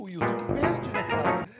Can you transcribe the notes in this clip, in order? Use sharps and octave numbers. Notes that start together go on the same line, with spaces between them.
A#2 G3 G#3 B3
G1
G1 B2 G#3 D#4 E4
G#4 B4 E5 A5 A#5
G#2 A#3 A#4 A#5
F3 F#3 A3 C#4 D#4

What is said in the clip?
o Yusuke perde, né, cara?